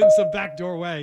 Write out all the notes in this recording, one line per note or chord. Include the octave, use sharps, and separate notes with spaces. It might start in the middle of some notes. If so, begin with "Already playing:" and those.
D#5